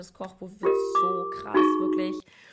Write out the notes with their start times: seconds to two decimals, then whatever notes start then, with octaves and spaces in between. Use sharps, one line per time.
0.63 F4 G4 A#4
0.95 D6
1.54 D#4 F#4 G#4 C#6